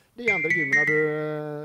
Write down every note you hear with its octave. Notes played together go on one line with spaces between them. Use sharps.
C7 D7
B6 C#7
A#6 C7
B6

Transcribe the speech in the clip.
De andre gymmene du,